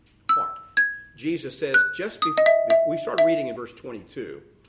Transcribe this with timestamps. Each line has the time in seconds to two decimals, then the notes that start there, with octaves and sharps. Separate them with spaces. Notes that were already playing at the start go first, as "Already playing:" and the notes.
0.29 E6
0.77 G#6
1.74 F#6
2.22 D#6
2.38 D#5
2.46 E5
2.70 E5
3.18 E5